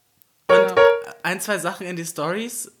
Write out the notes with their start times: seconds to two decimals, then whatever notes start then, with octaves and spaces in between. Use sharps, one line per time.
0.49 A#4 C#5
0.77 A#4 C#5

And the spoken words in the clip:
und ja. ein, zwei Sachen in die Stories.